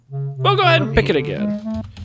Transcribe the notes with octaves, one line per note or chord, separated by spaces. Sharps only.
C#3
C3
C3
C#3
D3
G#3
A3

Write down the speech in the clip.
Well, go ahead and pick it again.